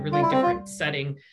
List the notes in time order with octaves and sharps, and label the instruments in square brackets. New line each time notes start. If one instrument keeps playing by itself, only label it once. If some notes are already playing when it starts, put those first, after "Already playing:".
Already playing: [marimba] G3
[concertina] F4 [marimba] D5
[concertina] E4
[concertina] C4 [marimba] G4
[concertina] F4